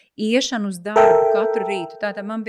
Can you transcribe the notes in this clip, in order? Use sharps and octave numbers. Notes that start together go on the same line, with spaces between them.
A4 A#4 E5 G5